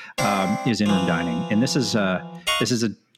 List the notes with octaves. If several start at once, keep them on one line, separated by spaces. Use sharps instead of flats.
C4 D4 E4 C5
E3 F3
D#5 F5 F#5 A#5 C#6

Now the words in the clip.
um, is in room dining, and this is uh, this is a